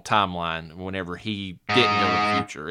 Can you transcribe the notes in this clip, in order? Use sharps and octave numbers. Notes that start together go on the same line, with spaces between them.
G#2 D#4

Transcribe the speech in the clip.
timeline whenever he didn't go to the future.